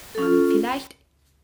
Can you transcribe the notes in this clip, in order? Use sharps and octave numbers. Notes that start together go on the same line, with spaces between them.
C#4 F4 A4